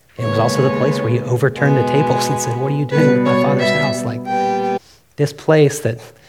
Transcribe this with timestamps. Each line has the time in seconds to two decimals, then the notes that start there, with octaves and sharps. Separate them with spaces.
0.21 D#2 C#3 G#3 B3 C#5
1.56 B2 G#3 B3
2.91 B2 G3 B3 B4
3.26 C#5
3.59 E5
4.27 A#2 G3 B3 G5